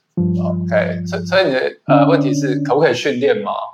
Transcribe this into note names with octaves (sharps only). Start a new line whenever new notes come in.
G2 F3
D3 C#4 D4